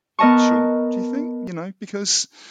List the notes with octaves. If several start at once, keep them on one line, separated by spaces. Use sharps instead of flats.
B3 A#4 D#5 A5 C#6